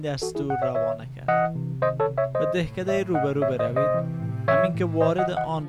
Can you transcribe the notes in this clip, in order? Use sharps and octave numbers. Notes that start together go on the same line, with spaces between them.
E3 F#4 A4
E4 G#4
A2 F#5
C#5 E5
D#3 C#5 E5
C3
E3 D#5 F#5
C3
D#3 C5 D#5
A4 C#5
C3
C#5 E5
E3 C5 D#5
C3
E3 C#5 E5
C3 D#5 F#5
D#3 C#5 E5
C5 D#5
C3
C5 D#5
E3
A2
E3 C#5 E5
A2
D#3 C5 D#5
D#5 F#5
C3
D#5 F#5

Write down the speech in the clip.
دستور روانه کرد. و دهکده روبرو بروید. همین که وارد آن